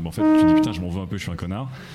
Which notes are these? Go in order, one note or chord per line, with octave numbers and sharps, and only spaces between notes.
D#4